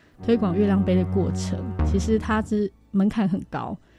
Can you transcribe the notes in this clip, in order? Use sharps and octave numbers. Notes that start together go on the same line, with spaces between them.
F#2
D#2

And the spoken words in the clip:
推广月亮杯的过程，其实它是门槛很高。